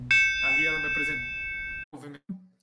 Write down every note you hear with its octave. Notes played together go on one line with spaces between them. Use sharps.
G6 C#7 E7